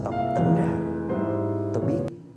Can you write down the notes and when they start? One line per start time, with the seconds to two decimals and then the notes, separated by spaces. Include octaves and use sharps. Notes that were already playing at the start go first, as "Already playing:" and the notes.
Already playing: C2 A#2 G#3 C4 E4
0.12 F5
0.19 E5
0.27 F5
0.36 F1 F2 E3 G#3
1.09 G#2 G3 C4 E4 C5
1.82 F1 E2 C#3 F3 C#5